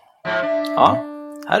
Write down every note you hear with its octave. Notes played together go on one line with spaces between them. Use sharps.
G#2 F3 E5
D4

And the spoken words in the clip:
Ja, här